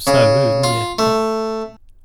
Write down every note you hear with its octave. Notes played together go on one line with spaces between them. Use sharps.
C#3
F4
A3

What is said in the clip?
sauer uten gjeter.